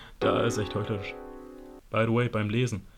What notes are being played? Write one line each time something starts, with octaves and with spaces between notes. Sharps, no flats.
C4 D4 F#4 G#4 B4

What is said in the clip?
da ist echt heuchlerisch. By the way, beim Lesen.